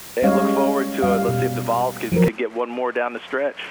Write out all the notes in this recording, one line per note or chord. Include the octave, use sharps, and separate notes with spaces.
G3 G#3 C#4 C#5 D#5 F5
G3 F5
B2
F3 F#3 A#4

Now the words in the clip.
Hey, look forward to it. Let's see if the Vols can, can get one more down the stretch.